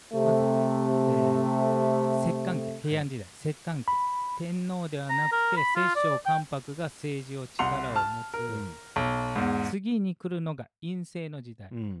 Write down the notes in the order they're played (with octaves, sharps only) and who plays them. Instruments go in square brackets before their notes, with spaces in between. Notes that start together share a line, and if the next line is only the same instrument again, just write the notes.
[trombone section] C3 A3
[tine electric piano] B5
[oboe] A#5
A#4
B5
F4
D5
G5
[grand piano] C2 F#5 C6 F7
A5 F6
A#4
B1
E2 G#2